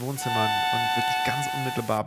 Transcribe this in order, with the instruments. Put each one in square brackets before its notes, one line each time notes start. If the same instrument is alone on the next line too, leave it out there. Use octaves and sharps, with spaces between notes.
[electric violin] F#5 A5